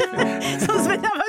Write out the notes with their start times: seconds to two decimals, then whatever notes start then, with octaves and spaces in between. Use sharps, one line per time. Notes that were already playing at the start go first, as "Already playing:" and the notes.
Already playing: F#4
0.16 F#3 A3 C#4
0.45 C#3
0.74 F#3 A3 C#4